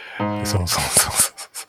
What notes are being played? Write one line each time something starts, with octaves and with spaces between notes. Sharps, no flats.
G#2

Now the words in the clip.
そうそうそうそうそう。